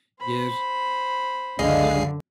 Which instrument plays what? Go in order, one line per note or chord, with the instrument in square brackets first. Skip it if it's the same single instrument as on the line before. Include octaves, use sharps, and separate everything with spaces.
[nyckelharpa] C5 B5
[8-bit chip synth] C#2 G#4 C7 [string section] F#2 D3 [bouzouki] D#5 F5